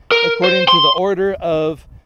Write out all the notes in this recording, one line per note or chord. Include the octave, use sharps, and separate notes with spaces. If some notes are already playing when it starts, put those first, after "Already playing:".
A#4
C5
C6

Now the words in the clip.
according to the order of